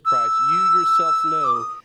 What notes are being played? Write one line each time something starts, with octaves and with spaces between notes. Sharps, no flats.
E6
D6
D#6